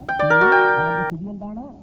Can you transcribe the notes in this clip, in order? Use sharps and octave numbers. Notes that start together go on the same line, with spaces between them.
G5
D5
A#4
F#4
G5